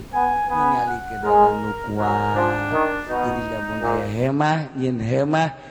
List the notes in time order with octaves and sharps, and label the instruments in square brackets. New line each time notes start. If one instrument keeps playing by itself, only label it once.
[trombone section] B3 [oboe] G#5
[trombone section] B3 [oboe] G#5
[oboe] F#5
[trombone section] G#3 [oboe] A#4
[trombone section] F#3 [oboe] A#4
[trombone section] F3 [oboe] D4
[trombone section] D#3
[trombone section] B2 [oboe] D#4
[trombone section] A#2